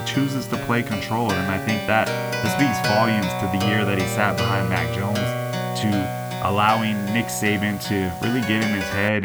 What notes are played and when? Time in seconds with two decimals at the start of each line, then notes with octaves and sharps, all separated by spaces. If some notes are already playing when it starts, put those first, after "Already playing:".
Already playing: A#2 G4 A#4
0.14 G3
0.53 C#3
0.91 G3
1.29 C#3 G4
1.69 G3
2.06 B2 A#4
2.32 B4
2.45 F#3
2.59 C#5
2.84 B2 B4
3.22 F#3
3.60 A#2
3.99 G3
4.37 A#2 B4
4.76 G3
5.15 B2
5.53 F#3
5.92 B2
6.31 F#3
6.69 B2 C#5
7.07 F#3
7.46 B2
7.84 F#3
8.22 C#3 B4
8.42 C#5
8.62 G3 C#5
8.81 B4
8.91 G4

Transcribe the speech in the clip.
chooses to play controlled. And I think that, that speaks volumes to the year that he sat behind Mac Jones to allowing Nick Saban to really get in his head